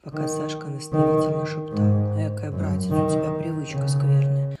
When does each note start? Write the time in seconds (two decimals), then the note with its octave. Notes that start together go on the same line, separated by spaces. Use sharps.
0.13 D#3
0.92 D#3
1.72 G#2
2.52 F#2
2.91 D#3
3.71 C#3